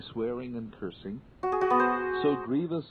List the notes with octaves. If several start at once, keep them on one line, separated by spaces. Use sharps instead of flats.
F#4
G#4
F#4
B3
C5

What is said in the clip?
swearing and cursing so grievous